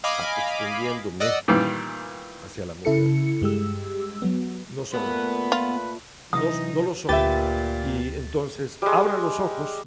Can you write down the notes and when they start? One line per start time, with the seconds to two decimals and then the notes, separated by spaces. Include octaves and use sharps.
0.04 D#5 F5 G#5 B5 D6
1.20 D5 D#5 F#5 E6
1.48 A#2 D#3 E3 G3
2.85 C#3 E4 A4 C#7
3.42 G2 G#3 G4 E6
4.22 F#3 B3
4.94 A#2 A3 B3 B4
5.52 F4
6.33 C3 E3 F#3 D#4 D#6
7.09 D2 A#2 G4 B4 E5 A6
8.82 G3 G#3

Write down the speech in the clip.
extendiéndome hacia la mujer. No son, no, no lo son. Y entonces abran los ojos,